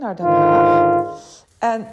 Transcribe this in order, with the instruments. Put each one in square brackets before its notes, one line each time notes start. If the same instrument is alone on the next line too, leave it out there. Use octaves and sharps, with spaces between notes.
[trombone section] G#2 D3 D#3 F4